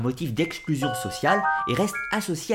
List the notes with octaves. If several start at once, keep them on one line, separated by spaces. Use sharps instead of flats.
C7
C5 F#5 C#6 F#6 F#7 G7
E5 G5 C6 D6 G#6 A#6
G5 A#5 D#6 F#6 G6
D6
F6 G#6 C#7 D7